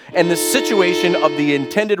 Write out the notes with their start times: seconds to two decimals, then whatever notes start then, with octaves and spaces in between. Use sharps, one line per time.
0.14 D#4 F4 A4